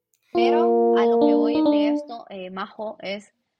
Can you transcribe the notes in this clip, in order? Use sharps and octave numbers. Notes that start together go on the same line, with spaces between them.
A#3 F4
D4
D#4
D4